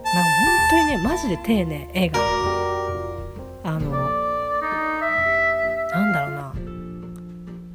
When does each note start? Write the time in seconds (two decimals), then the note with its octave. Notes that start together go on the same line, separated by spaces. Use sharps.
0.06 A5
2.14 F#4 A#4 D5 D6
3.93 D5
4.62 D#4
5.01 E5
5.91 F5